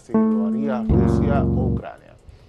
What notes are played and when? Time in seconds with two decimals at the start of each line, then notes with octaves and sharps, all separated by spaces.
0.14 A3
0.89 C#2 F#2 A#2